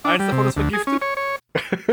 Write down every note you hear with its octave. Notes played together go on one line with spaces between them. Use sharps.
D4
G3
C3
D2
G#4
C#4
C#5
C#5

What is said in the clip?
Eins davon ist vergiftet.